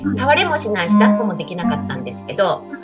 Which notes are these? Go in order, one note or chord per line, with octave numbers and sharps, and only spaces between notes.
G#3
A#3